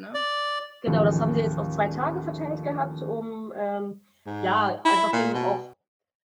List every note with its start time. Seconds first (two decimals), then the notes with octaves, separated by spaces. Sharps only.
0.14 D5
0.87 D#2 A2 C#3 E3 F3
4.26 G#2
4.85 E4
5.13 A#2
5.34 B2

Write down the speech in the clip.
Ne? Genau, das haben sie jetzt auf zwei Tage verteilt gehabt, um ähm, ja einfach dem auch